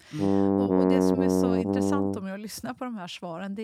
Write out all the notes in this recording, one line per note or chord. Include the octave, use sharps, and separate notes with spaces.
G2
F#2
F#2
G2